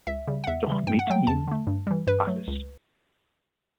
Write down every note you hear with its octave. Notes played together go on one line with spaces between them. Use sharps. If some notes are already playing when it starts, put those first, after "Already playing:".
C#2 E5
C#3 G3
F#5
E2 E5
C#3 E3 G3
G2 G5
F#5
F#3 A3 G5
E2 A5
D3 A3
G2
E3 G3
G2 B4
F#3 A3
C#2